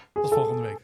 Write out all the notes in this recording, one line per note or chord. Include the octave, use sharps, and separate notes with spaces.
G#4
A4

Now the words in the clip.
Tot volgende week.